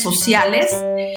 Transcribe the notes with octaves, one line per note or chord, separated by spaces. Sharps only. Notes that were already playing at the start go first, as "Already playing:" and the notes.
F#3
D5
G3